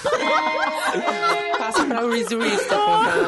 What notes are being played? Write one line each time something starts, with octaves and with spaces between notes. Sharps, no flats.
D#4 C6
F4 G#4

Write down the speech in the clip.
Passa pra Reese Reese, tá bom?